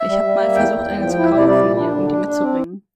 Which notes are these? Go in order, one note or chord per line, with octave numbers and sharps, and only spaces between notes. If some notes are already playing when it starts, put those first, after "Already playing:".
Already playing: E5
G3
G3
A#3
E2 G5
E2
E2
F3 G5
E4 G5
E5
C3 D5
G3 D5
A#2
D4
D3
D4
D4
C4